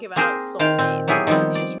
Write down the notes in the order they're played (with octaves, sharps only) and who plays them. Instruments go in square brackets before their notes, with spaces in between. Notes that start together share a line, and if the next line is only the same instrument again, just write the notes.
[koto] A#3 C4 G#4 A#4 C5
D#3 C5 F5 G5
A#2 C4
F#3 B3 E4 G4 G#4
D#3 F3 G3 B3 C4
D5